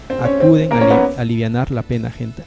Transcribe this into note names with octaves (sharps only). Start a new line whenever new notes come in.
C4 C5
C#4 C#5
C4 C5
A#3 A#4
C#4 C#5
B3 B4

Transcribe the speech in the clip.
acuden a ali- alivianar la pena gente.